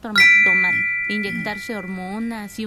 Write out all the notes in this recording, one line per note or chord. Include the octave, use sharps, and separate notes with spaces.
F6 B6 D7